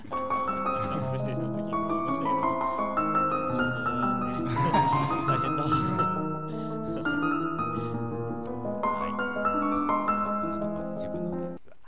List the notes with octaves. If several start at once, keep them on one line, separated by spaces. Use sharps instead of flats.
C4 C#6
C4 C#6
G3 E6
C4 D#6
G3
C3
G#3
E3
G#3
E4 C#6
E3 D6
C#4 C#6
C4 B5
E4 C6
C4 C6
G#3 C#6
D#3 E6
C4 E6
C4 D#6
B2
F6
B2
B2 E6
G3 E6
B2 D#6
E3
C#3 B5
C#3 A#5
C#3 C6
E3 D#6
C#3 E6
D#3 D#6
D#3
E6
F#3
D#3 E6
D#3
D#3
A3
A3
E3
D4 F6
E3 D#6
E6
E3
A#2 D#6
A#2
A#2
A#2
A#2
B3
G#3
G#3 C6
B3 C#6
B3 F6
G#3
E6
D4
C#6
B3 D6
G#3 C6
G#3 E6
G#3
E3
G#3
C4
G#3
F3
C4